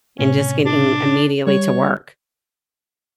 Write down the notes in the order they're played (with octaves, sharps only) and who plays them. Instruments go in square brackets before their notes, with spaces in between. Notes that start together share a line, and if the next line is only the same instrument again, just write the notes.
[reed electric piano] A2 C3 [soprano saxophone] C#4
[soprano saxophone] D4
[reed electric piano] G3 [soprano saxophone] C#5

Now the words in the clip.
and just getting immediately to work.